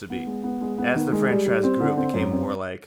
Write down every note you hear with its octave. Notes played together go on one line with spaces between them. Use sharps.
B3
G#3
B3
G#3
B3
D#3
G#3
G3
G3
C4
D3
C4
F#2
C4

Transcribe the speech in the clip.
to be. As the franchise grew, it became more like